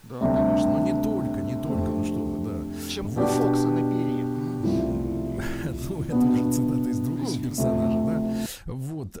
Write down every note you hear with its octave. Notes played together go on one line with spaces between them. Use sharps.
D2 C3 G3 D4
F2 D3 A3 C4 G4
B2 B3 D4 G4 D5
C2 C3 F3 A3 E4
B2 B3 D4
D2 C3 F3 A3